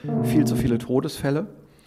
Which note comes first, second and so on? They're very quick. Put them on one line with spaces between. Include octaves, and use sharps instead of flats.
D3 A#3 A3 B2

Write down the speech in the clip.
viel zu viele Todesfälle.